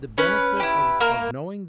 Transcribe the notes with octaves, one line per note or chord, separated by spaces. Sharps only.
C#4 B4
E4 G4
A#3 A#4